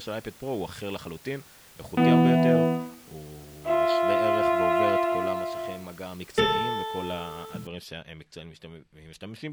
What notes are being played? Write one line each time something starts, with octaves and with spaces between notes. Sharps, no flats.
E3 B3
F4 E5
A4